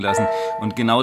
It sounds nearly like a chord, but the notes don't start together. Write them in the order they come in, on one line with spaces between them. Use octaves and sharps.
A5 A#4 E5